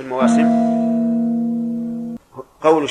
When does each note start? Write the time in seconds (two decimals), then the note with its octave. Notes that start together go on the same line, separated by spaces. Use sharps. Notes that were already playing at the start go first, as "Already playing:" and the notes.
0.20 E3 A#3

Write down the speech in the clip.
المواسم قول